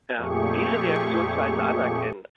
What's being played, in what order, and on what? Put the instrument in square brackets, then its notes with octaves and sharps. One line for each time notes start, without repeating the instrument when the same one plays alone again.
[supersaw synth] F2 A#2 A3 G4 G#4 C#6